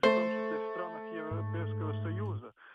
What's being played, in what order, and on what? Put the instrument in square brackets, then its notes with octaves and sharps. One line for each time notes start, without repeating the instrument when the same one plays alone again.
[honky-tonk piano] A3 [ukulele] C5
[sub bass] G#2